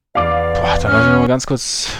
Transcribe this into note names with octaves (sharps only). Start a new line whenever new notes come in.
E2 B3 D5 F5 D6
C#4 F6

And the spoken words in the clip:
Boah, dann lass mich nochmal ganz kurz.